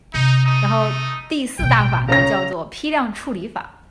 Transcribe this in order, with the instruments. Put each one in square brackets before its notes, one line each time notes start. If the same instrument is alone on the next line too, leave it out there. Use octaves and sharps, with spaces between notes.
[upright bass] C3 [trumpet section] D#4
[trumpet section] A3 D#4 D#6
[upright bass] A1 B2 [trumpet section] G5
[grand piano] C#3 C#4 A#6 [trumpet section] A#5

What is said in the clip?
然后第四大法呢，叫做批量处理法。